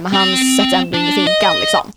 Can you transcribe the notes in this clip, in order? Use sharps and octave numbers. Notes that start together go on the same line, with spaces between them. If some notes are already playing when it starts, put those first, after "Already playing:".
C4 G5
D4
D#5